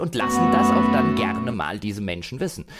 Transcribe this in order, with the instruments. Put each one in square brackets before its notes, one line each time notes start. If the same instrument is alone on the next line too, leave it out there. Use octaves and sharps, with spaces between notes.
[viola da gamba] F#2 A3 [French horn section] B3 [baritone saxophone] F#4